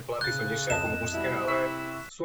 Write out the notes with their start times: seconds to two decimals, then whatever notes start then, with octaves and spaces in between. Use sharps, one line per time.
0.21 C#3 F#6 G6 A6
0.70 F2 D#5 A5 E7
1.11 B2 G3 E4
1.47 C3 E4 C#6 E6 B6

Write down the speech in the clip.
platy sú nižšie ako mužské, ale sú